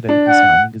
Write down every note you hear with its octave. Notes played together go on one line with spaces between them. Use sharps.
D4
F#5